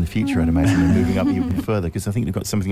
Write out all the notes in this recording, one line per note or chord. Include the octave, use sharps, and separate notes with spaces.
C#4
B3
C#4
C#4
A3
B3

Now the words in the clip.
the future, I'd imagine, and moving up even further because I think they've got something